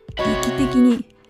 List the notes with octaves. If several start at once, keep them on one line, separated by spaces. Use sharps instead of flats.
C3 F#4 C#5 D#5 B5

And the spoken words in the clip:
劇的に